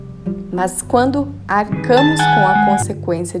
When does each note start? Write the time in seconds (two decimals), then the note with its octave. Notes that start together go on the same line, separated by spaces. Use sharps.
1.72 D#3 G#4 B4
1.97 A5
2.19 F#5 G#5
2.55 G#3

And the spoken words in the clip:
mas quando arcamos com a consequência